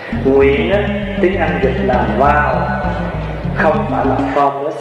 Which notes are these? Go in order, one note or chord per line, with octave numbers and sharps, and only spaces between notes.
F1 F2 C3 A#3
C4
C#2 C3 C4
C4
A#3
C#2 C3 A#3
G#3
G1 G2 G3
G3
G1 G2
F3
C2 C3 F3
G3
C2 C3 G3 A#3
G#3
C2 C3
C2 C3 F3
G3
A#1 G#2 F3
F3
A#1 G#2 D#3
F1 D#2 C#3 F3
G3
F1 D#2 C#3 G#3
C4
A#1 A#2 C4
C#4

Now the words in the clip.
Nguyện á, tiếng anh dịch là vow không phải là promise.